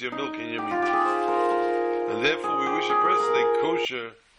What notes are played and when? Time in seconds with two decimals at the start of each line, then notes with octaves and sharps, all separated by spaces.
0.12 D#4
0.58 G4
0.71 F4
0.82 G4
0.93 G#4
1.05 C5
1.28 A#4
1.51 A#4
2.44 G#4
2.66 G4
2.90 G#4
3.05 A#4
3.20 A#4
3.35 A#4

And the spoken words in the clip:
your milk and your meat. And therefore we wish a person a kosher